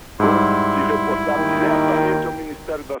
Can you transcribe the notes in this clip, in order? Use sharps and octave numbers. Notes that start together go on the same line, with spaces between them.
G#2 G3 E4 C6
D#2 D#3 G5